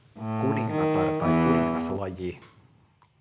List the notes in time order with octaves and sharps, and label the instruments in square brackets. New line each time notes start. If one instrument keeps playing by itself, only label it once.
[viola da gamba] A2
D#3
E2 E3